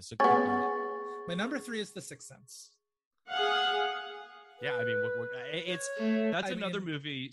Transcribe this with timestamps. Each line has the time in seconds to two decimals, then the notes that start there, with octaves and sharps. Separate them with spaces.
0.20 B3 C#4 G#4 C#6 A6
3.30 G#4 F5 F#5
4.59 B4
5.66 C#5
5.98 A3